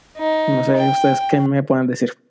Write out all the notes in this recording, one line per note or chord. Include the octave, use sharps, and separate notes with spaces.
D#4
G5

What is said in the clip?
No sé ustedes qué me puedan decir,